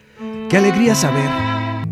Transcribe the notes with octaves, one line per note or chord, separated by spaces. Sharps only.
A3
C4 F#4
C4 E4